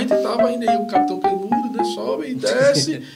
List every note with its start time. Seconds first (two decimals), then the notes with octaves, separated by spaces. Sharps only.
0.11 G4 D#5
0.39 A#3 E5
0.68 A#3 F5
0.95 D4 F#5
1.24 G4 G5
1.51 A#3 G#5
1.79 F4 G#5
2.08 A4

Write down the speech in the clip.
gente tava indo aí, o capitão Canudo, né? Sobe e desce,